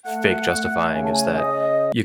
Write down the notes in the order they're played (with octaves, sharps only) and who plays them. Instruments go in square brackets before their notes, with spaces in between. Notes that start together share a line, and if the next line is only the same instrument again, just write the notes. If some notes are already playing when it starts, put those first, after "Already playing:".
[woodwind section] A3 F#5
A3
C#3 G#5
A5
G#5
C#3 D#5